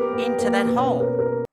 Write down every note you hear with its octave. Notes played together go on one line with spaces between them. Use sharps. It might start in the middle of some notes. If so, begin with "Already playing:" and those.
Already playing: B3 G4 A#4
B3
A#3
B2 B3
C#4
B3
A#4
A#4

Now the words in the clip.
into that hole.